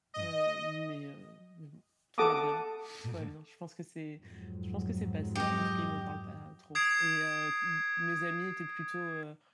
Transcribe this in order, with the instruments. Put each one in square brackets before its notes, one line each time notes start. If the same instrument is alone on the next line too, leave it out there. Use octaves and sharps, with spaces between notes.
[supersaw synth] D#5
[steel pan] A4 F#5 A5 D6 D#6
[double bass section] F2 G#2 F#3
[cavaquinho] G4 D#5
[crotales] D#6 G#6 C7 D7